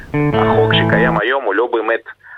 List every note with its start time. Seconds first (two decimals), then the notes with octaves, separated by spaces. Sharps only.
0.14 D3
0.33 A2 A3
0.53 A2
0.72 E3
0.92 E3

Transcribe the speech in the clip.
החוק שקיים היום הוא לא באמת